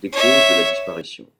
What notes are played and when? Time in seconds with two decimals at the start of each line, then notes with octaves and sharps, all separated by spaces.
0.12 C#5 E5